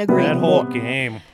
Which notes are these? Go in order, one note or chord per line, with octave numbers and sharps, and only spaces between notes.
C3 G3 B3